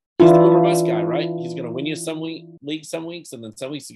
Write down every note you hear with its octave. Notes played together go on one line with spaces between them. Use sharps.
E3 D4 E4 F4